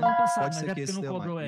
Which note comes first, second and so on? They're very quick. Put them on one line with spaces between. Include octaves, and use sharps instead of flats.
F5 B5 G#6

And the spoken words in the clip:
no ano passado, Pode mas é que porque não cobrou mais.